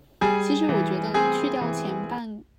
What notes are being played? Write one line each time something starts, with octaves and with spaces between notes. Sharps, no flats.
G3 G#4 G#5
E3
C4 G#4 G#5
E3